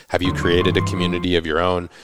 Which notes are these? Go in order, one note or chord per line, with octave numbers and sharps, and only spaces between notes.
D#2 D3 F#3 C6
C#6
G2 E3 C6
C6
F3 C6